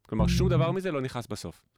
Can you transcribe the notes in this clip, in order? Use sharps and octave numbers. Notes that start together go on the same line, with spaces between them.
C2 F3
C3
C#3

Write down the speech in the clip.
כלומר, שום דבר מזה לא נכנס בסוף.